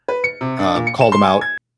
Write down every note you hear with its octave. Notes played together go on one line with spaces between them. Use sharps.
B4
C#7
C3
D4
A#2
C#7
E7
C6
G#5
G#6